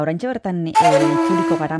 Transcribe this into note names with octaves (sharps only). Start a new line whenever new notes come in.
A5
F5
C#5
E4